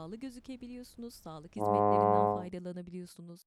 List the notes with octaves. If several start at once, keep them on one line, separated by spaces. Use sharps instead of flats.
G#2